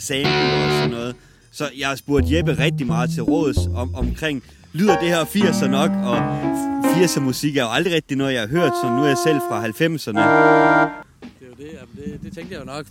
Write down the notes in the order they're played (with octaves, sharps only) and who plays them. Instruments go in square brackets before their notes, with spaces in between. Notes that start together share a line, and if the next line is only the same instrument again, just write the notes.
[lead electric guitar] D2 F#4
[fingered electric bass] E2
D#3
D#3
E3
D4
F2
A#1
[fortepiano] A#4 C#5 G5
[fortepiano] A#2 [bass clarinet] G3
[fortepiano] C#2 D3
[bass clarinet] C#4 [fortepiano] E4
[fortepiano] C4 D#4
[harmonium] F4
D#3 D4 E4 A#4 F5 G5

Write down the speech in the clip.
sample og sådan noget. Så jeg har spurgt Jeppe rigtig meget til råds om, omkring, lyder det her 80'er nok, og 80'er musik er jo aldrig rigtig noget, jeg har hørt, så nu er jeg selv fra 90'erne. Det jo det, jamen det, det tænkte jeg jo nok.